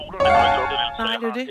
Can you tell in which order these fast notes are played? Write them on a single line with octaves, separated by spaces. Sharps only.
C#5 F#5 F5 A5 G#5